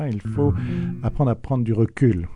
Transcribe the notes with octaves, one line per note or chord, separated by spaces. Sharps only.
A2
G#2
F2
B2
F3